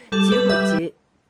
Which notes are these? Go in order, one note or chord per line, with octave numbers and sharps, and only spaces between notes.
G3 A4
G3 B4
G3 E5